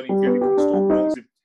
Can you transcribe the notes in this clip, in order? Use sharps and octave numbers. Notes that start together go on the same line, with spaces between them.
G3
B3
G4
D4
G3
D#4